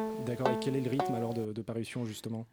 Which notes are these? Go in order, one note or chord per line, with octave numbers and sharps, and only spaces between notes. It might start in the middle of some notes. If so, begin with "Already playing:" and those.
Already playing: A3
A3
F#3